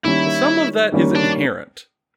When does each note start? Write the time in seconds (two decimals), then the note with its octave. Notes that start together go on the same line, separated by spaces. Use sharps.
0.04 D#3 G3 A#3 C#4 E4
0.92 D#3 G3 A#3 C#4
1.15 D4